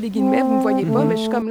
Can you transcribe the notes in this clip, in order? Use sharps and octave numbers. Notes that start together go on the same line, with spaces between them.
C4
A3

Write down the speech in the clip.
des guillemets, vous me voyez pas, mm-hmm. mais je suis comme